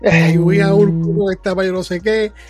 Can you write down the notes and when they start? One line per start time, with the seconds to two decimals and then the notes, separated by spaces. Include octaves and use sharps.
0.12 E3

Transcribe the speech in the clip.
ahí huía un coco que estaba yo no sé qué.